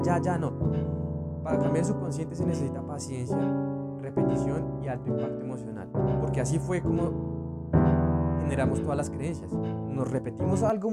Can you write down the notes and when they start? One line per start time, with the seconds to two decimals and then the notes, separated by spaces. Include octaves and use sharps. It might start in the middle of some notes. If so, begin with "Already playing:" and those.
Already playing: F#2 C#3 E3 B3
0.61 E2 D3 A3
1.49 C#3 G3 B3 D4
2.39 F#2 E3 B3 E4
3.28 C#3 G3 C#4
4.17 C#2 B2 G3 C#4 E4
5.06 B2 A3 D4
5.95 C#2 B2 G3
6.84 E2 C#3 E3 A3 E4
7.73 E2 D3 G3 B3 E4
8.62 F#2 E3 A3
9.51 A2 E3 A3
10.40 F#2 C#3 F#3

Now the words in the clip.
ya, ya, no. Para cambiar el subconsciente se necesita paciencia, repetición y alto impacto emocional, porque así fue como generamos todas las creencias. Nos repetimos algo